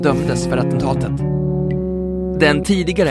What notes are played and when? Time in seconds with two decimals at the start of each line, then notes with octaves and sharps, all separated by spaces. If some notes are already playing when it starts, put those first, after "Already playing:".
Already playing: F3
0.09 A#2
0.25 B2
0.41 C3
0.57 C#3
0.73 A#2
0.85 B2
0.96 C3
1.08 C#3
1.19 D3 F#3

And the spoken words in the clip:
dömdes för attentatet. Den tidigare